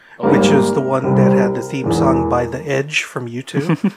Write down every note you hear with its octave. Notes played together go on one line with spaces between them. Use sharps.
G#1 G#2 G3 A#3 A#4
C2 C3 G3
E2 E3 G#3